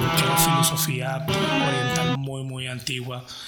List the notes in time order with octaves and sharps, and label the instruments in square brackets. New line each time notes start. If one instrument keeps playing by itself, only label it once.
[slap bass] D#3 [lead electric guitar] E3
[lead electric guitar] G3
E3
G3
D#4
C#4
B3
[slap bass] E3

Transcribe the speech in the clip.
que era filosofía oriental muy, muy antigua,